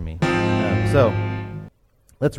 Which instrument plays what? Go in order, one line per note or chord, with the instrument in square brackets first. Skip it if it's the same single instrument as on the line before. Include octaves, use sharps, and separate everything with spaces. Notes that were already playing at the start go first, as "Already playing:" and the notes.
[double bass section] G#1 [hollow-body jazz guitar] D#3 D#5 [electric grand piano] F3 C4